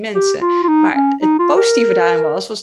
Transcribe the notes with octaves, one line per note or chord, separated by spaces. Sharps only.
G4
F4
F4
D#4
C#4
D#4
F4
A#4